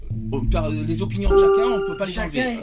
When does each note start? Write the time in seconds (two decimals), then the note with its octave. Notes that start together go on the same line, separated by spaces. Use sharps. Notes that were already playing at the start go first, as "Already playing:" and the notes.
0.10 A2
1.30 G4 F6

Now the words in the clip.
Euh, Par les opinions de chacun, on ne peut pas les Chacun enlever.